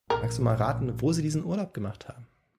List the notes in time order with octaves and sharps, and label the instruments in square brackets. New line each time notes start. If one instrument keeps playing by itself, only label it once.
[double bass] A#1 [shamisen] A#4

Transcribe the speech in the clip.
magst du mal raten, wo sie diesen Urlaub gemacht haben?